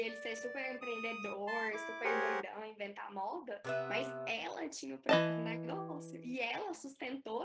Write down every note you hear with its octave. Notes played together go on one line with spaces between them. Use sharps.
D5
D#6
A5 C6
E4 D6
G4 G#4 A#4 C5 C#5 F#5
C3 B3 E5
E3 D#5 A5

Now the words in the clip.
ele ser super empreendedor, super doidão, inventar moda, mas ela tinha o próprio negócio e ela sustentou